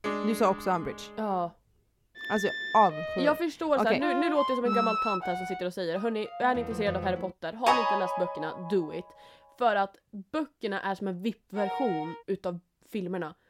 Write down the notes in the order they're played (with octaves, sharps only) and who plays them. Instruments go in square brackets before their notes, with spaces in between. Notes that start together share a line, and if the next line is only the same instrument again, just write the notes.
[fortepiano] G#3 D4
[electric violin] A6
D#5
[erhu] F4
C6
E6
F#5
[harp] D#5
F5
A3
E2
F3
F2
F#3
E4
[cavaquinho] C#5 D#5 A#5 [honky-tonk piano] G#5 B5
[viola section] A#4 [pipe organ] F#5